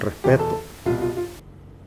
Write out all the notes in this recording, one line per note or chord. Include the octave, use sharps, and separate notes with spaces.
E2 B2 G4
A4
C2 B2 F4
F4
F4